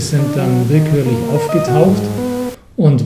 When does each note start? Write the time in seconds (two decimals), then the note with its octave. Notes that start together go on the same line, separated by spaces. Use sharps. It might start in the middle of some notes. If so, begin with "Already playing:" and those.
0.18 D4
0.38 F#3
0.74 D#3
1.06 A#3
1.36 A#4
1.49 D#5
1.68 F#4
1.88 G#2
2.18 B3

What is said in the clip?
sind dann willkürlich aufgetaucht und